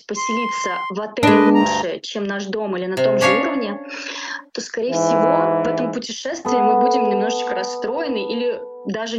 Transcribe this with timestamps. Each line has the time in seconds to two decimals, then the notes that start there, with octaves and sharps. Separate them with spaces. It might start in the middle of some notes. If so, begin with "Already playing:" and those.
0.16 C6
1.23 G#3 D4 B4 D#5
1.55 D2 G2 A#5
2.97 C3
3.21 C#4 D4 C#5 F5
4.90 G#2 E3
6.45 B3 A4